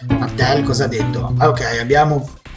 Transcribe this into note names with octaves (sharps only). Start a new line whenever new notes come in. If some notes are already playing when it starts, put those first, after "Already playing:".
Already playing: B2
A2 C#4
A2
C#4
A2
B2 D4
B2